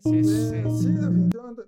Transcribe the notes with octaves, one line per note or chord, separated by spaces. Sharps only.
A#2 D#4
A#2
A#2
A#2
A#2 D#4
F3
F3
F3